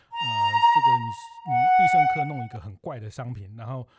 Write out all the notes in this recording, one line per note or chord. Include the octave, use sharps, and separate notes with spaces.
A#5
F#5